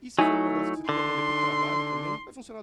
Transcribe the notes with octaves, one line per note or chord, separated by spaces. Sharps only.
F#3 A3 D#4 E4 G#5
D3 C6